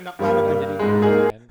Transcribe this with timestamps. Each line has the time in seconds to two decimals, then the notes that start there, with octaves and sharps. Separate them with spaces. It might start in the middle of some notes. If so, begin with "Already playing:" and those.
0.19 G2 G3 A#3
0.79 G#2 G#3
1.02 A#3 D#4 G#4